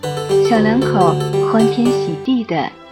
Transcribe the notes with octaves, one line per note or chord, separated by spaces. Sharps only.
D3 B4
A4
G3 G4
A4
D2
D2 A4
G4
D3
A4
G3
D3 G4
G3 D4